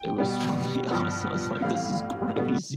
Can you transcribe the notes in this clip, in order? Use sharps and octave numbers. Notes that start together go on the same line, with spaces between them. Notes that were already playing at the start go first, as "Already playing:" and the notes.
Already playing: G5
B2 G3 B3
G2 F3 B3
A2 E3 G3 C4 F5
B2 G3 B3 A4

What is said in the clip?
It was pretty awesome. I was like, this is crazy.